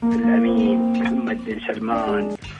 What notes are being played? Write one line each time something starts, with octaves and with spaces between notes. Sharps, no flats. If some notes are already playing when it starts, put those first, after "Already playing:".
A#3
A#3
C4
C4
D4
G#3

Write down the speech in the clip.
الأمين محمد بن سلمان.